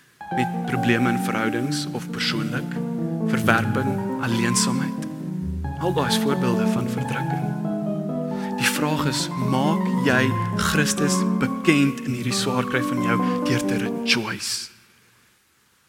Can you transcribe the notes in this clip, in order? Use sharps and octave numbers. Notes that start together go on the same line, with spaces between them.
G#5
F3 G5
A#3
F#5
C#4 G5
F#5
F#3 G5
A#3
D4
D3
F3
A#3
D3
F3
A#3
E3
A3
G#2
B2 G#5
G3
A#5
C4
F#3 B5
C6
A3 B5
C4
D#3
F#3
D#2
C#3 G#5
F3 G#5
A5
A3
F#3 A5
A3
B2
C#3 G#5
A5
G#5
E3
F#5
G#3
D#3 E5
G3 D#5
B3 E5
G3 A5
G#5
B3 A5
D4
D3 A#5
B5
F3
C6
G#3
C#6
F#3 C6
B5
A#5
B3
B5
A2
C6
F3 C6
G#3
C#6
C#4
F#3 D6
C6
C#6
A3
C4
C#6
G3 C#6
A#3
A#2
G3 D6
D6
B3
C#6
D4
C#6
F#3 C6
B3
D4
G3
A#3